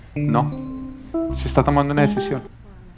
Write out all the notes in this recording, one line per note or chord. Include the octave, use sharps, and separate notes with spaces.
D3
C4
E4
C2
G#3
G4